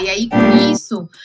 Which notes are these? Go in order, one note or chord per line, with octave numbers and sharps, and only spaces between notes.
A#2 G3 D4 G4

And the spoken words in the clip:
E aí, com isso,